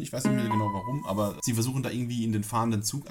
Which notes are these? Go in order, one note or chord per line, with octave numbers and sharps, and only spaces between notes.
G#3
B5